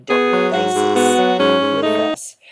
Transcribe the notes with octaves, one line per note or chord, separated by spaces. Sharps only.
B3 G#4
F#3
G#2 F#4
G#2
B3 F#4
F#3
G#2 C#4
G#2
A3 D#4